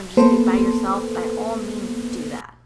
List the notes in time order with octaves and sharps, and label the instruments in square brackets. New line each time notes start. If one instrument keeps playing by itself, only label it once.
[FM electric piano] A#3 B3 A4 B4 C5